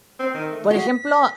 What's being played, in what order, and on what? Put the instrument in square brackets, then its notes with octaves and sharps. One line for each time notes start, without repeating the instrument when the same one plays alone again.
[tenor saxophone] C4
D#3
A3
[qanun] F#4 G#4 C6